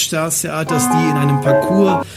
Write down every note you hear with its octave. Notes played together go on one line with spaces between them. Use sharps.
B3 C5 G5
G#4 G#5
D#4 C#5 E5
C#4 B4 G#5 A#5